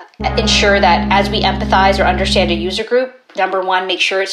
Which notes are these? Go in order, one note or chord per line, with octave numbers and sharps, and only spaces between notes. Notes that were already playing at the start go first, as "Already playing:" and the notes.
C2 G#3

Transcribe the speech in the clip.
ensure that as we empathize or understand a user group number one make sure it's